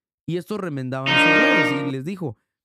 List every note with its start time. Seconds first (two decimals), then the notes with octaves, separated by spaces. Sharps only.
1.07 F3 D4 D#4 A#4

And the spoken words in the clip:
Y estos remendaban sus redes y les dijo